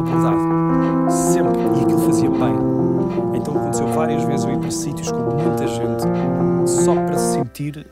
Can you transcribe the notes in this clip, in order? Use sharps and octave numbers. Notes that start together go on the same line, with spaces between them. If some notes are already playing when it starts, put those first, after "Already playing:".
Already playing: E3
E3
E3
E3
C4
C4
F4
F3
A#3
A2
E3
A2
C3
C3
C3
F3
G3
A#2
A#2
A#2
A#3
A#3
E3
G3
E3
E3
E3
A#3
A#2
A#2
A#2
A#2
F3
C3
F3
F3
F3
F4
A#3